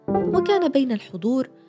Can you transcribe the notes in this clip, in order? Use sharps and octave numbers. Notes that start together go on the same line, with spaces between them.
G3
G4
F3
G#3
F4